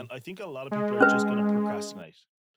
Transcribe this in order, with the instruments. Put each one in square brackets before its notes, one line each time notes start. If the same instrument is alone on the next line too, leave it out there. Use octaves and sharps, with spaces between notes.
[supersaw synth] G#3
[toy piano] C#4 B4